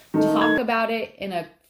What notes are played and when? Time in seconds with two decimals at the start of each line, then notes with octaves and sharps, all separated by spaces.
0.14 D#3 A3 D#4
0.41 G#6